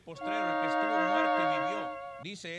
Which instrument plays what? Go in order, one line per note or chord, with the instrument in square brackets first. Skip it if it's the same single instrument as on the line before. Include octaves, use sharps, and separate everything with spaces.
[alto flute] D#4 [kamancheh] C#5 F5